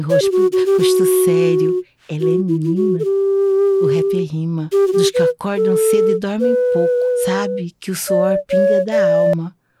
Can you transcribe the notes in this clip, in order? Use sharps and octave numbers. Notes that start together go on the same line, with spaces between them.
C#5
G4
F#4
F#4
G4
F#4
F#4
E4
E4
F#4
A4
G4
G4
F#4
G4
B4
A4
B4
D5
C#5
D5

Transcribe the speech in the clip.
rosto, rosto sério. Ela é mina. O rap é rima dos que acordam cedo e dormem pouco. Sabe que o suor pinga da alma.